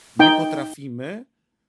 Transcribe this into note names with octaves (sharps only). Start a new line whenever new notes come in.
D#4 G5